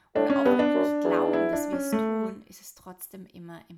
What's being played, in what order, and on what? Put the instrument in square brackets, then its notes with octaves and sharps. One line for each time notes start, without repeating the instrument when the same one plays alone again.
[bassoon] A2 [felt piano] D4
[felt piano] C#4
[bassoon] G2 [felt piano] B3
[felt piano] D4
[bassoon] F#2
E2
[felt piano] E4
D4
C#4
A3